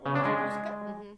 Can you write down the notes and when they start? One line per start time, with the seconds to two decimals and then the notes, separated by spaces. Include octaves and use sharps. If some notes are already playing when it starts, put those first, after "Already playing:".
0.06 C#3
0.15 D4
0.25 G#3